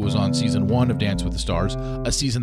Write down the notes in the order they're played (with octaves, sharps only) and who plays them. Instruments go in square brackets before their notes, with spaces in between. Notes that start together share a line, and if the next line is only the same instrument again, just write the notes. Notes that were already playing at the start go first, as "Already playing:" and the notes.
[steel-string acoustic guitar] E2 [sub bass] C#3
[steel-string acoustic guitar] F2
[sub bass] A1
[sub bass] E1 [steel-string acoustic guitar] C3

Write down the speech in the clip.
was on season one of Dance with the Stars, a season